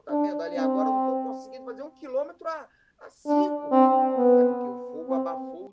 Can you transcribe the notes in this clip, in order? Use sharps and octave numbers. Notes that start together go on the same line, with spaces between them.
D4
C4
D4
C4
B3
C4